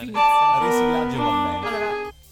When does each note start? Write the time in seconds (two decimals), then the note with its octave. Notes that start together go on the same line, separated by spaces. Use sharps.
0.14 D5 A5
0.59 B3 A#4
1.16 D4
1.62 G#4